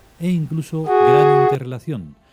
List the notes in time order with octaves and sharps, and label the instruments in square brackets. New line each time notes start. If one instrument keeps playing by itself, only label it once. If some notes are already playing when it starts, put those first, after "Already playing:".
[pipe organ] F#4 [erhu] G#4